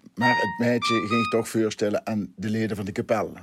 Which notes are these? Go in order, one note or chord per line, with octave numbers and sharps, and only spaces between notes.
A#5
D6
D#6